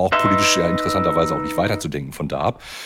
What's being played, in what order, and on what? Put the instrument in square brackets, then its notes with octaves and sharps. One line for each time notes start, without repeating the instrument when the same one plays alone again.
[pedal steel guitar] D#4 B4 E5 C6